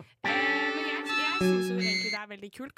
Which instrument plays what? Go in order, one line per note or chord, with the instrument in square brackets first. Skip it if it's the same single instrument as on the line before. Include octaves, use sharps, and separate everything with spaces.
[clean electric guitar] C#4 D4 G4 [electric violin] A4
[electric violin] A5 E6
[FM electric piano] F#3 [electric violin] G#5
[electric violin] C7 C#7